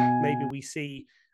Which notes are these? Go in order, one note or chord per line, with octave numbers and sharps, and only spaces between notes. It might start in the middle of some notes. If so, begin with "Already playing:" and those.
Already playing: B2 G#5